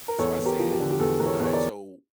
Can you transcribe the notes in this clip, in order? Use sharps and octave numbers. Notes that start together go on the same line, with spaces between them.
A#4
E2 A4 C#5
E2
G4 A#4
F3
G4
D3
G4
E2 A4
E2 A#4
A4 C#5
E2 C#5
A#4 D5